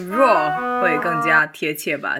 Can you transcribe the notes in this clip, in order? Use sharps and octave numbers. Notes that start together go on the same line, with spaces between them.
D#4
F#4
B3
G#3
A#3